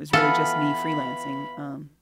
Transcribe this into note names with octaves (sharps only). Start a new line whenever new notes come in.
E3 B3 F4 A4 F5 B5